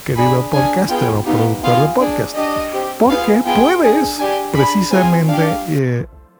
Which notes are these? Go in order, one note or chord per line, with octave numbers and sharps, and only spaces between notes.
D4 G#4 B5
D4 G#4 G#5
B3 F4 G#4 G5
B3 D#4 G4 F5
B3 F4 G#4 F5
D4 G#4 D5
D4 G4 D#5
C4 G4
B3 F4 G#4 F5
B3 F4 G#4 G5
D4 G#4
D4 G4 G#5
D4 G#4 B5
C4 F4 G#4 G#5
D4 G4 F5